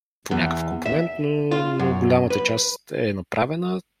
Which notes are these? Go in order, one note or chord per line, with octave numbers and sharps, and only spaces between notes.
E2
E5
F4
F#2
B4